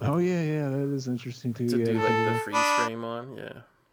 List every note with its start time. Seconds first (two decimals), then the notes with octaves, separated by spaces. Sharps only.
1.97 A4
2.54 D4 B5 D#6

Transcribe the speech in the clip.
Oh yeah, yeah, that is interesting too. To yeah, do like the freeze frame on, yeah.